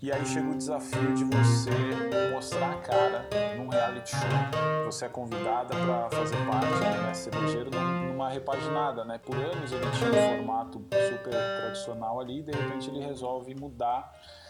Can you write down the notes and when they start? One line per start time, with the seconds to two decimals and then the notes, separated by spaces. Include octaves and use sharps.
0.13 C3
0.93 C3
1.32 A#2
1.67 A#2
1.71 C3
1.92 A#3
2.12 G3
2.52 F3
2.92 G3
3.32 G#3
3.72 G3
4.12 C#3
4.21 C3
4.30 C#3
4.53 D#3
5.32 F3
5.72 F3
6.12 D#3
6.32 C3
6.52 C#3
6.62 D#3
6.73 F3
6.81 G#3
6.92 F3
7.32 D#3
7.72 F3
8.52 D#3
9.32 C#3
9.52 C#3
9.72 F3
9.83 C#3
9.93 C3
10.01 A#3
10.13 G#3
10.92 G3
11.32 G3
12.53 C3